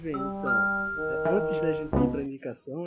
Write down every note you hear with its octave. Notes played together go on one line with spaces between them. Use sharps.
G3 E6
D#6 F6
D#3
E3
C#2 B2 B3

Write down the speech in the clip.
bem, então, é, antes da gente ir pra indicação,